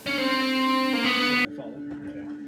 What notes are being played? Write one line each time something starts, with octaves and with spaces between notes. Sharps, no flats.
C#4
C4
A#3
B3